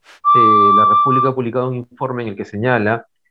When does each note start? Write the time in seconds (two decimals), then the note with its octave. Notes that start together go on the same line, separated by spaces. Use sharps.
0.25 D6